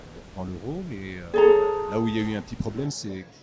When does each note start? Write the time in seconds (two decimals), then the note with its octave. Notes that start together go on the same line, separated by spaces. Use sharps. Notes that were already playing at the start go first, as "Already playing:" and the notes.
1.34 G#4 A4 A#5